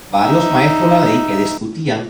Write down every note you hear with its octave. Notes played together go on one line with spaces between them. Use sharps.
D#4 E5